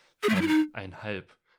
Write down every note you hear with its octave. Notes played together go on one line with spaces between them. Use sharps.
G#4
A3
F#3
E4
D#4